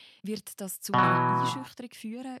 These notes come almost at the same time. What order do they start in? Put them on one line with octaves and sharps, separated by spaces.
B2 F#3 E3